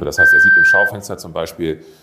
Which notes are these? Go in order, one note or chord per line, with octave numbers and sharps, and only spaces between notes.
G6